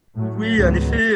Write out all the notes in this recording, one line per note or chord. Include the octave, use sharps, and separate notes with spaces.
A2 F#3 A3
C#2 G#2 D#3 F#3 B3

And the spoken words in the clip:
Oui, en effet,